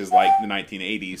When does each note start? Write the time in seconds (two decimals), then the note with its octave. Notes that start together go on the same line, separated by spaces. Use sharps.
0.12 F#5
0.20 G5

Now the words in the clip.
is like the 1980s.